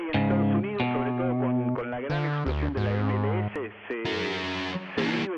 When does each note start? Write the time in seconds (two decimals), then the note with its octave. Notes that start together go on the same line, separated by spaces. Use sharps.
0.14 G#2 C#3
0.80 B2
2.10 D3
2.46 D2
2.77 G#2
4.05 F#3 A#4
4.98 E3 A#3